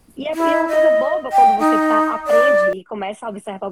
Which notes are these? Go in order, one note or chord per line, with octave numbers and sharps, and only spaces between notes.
E4
D#5
G5
D#4
D5